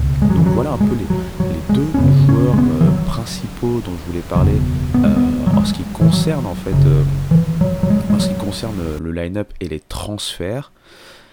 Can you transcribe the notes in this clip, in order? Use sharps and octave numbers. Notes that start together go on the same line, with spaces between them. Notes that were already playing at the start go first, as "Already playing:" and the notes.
Already playing: C#2 B2
G#3
F#3
E3
F#3
G#3
F#3
F#3
G#3
C#4
G#1 F#2 C#3 B3
C#4
G#3
B3
E3
F#3
F#1 E2 B2 F#3
B3
G#3
B3
F#3
G#3
E3
F#3
F#1 F#2 C#3
E3
F#3
F#3
G#3
G#3
F#3